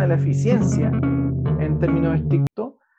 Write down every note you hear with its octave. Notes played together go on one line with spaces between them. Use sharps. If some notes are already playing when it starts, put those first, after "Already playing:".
Already playing: F#2 C#3
G3
E2 C3 F#3
G#3
A3
A3
C#4
D#2 D3
C#4
C#3